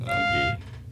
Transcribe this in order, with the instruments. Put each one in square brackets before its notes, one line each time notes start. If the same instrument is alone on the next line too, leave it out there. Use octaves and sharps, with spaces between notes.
[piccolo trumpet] F5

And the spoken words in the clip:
Okay